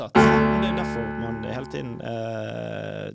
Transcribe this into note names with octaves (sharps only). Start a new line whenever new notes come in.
D2 A3 F6